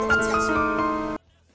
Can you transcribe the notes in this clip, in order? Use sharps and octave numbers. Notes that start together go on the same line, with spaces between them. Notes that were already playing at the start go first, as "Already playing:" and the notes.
Already playing: A3 C6
F6
A3
D#6
D#4
D6
D#4 C6